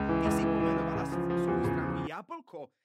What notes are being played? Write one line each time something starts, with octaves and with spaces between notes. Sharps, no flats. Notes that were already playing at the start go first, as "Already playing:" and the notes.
Already playing: C#2
E3
C#2
E3
E3
E3
C#3
F3
F3
E2
C#3
F3